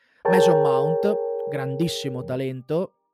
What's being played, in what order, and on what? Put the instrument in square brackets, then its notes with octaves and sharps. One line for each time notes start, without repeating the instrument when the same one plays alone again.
[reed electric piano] G#4 A#4 C#5 G5 A5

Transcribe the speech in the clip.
Mason Mount, grandissimo talento,